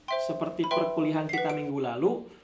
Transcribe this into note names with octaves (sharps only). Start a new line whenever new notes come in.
C5 E5 G5 C6
B5
B4 E5 G5 C6
C7
B4 F#5 B6
D7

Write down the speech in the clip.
Seperti perkuliahan kita minggu lalu,